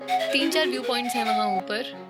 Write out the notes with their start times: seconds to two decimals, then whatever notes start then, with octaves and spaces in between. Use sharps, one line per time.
0.08 F#5
0.19 E5
0.29 C#5
0.40 E4
0.51 F#4
0.62 F#4
0.72 G#4
0.82 B4
0.93 G#5
1.04 F#5
1.14 G#5
1.25 F#5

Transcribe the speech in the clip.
तीन चार view points हैं वहाँ ऊपर